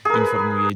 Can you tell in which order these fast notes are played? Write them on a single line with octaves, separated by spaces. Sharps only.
G#4 A#4 B4